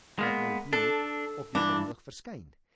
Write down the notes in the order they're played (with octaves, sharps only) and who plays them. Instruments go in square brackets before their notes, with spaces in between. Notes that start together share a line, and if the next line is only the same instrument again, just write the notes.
[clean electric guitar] G#3 A#3 B3
[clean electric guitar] D4 [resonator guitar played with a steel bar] A4
[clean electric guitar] G2 E3 [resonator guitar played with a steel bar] D4